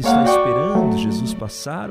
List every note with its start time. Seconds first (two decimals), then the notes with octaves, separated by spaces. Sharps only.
0.04 G#3 A#3 C#5 F5 F#5
0.24 F#4 D5 G5 C#6 D6
0.75 F#3 A3